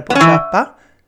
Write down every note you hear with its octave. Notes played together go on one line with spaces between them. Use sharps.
B3
C#4
E3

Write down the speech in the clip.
på att köpa